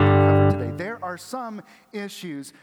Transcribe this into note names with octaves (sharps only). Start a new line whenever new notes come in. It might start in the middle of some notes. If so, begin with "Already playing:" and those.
Already playing: G2 D3 G3